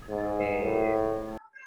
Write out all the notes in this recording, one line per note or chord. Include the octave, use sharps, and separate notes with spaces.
G#2
A2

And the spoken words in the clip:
Eh,